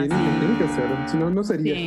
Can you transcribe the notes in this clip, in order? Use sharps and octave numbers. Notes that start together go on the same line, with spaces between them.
D#2 D3